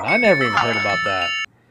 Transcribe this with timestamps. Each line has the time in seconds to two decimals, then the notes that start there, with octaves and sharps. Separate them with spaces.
0.08 C#7
0.25 A6
0.41 E6
0.57 F7
0.74 C#7
0.90 A6
1.06 E6
1.22 F7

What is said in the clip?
I never even heard about that.